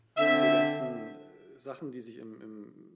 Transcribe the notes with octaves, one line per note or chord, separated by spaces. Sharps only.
D3 C4 E5